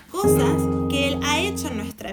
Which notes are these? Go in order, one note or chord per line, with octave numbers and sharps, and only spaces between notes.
F2 D#3 G#4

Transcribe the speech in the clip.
cosas que Él ha hecho en nuestra